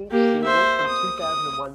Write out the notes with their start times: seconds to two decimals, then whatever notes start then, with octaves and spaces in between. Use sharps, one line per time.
0.11 A#3 G4
0.44 C5 E5
0.87 D#6
1.19 D#6